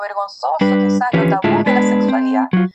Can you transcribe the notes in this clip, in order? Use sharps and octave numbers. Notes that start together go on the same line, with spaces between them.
G3 D4 B4
D3 E3 F3 C#4 G4 B4
A2 D3 G#3 E4 F4 A5
G#3 B3 D4 B4
C4
F#3 F4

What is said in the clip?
vergonzoso, quizás lo tabú de la sexualidad.